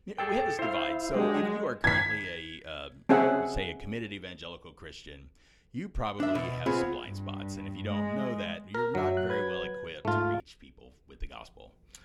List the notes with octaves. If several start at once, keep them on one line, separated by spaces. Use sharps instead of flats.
G#4 A4 G5
E4 C5 F5
F#3 G#3 D4 G4
G#6 B6
C4 C#4 G#4 E5 F#5
D4 E5
B2
B3 C4 F4 G#4
G2
G#3
A#4
F#2 F#3 F#4 E5
F#6
B4 G#6
G#2 A3 F4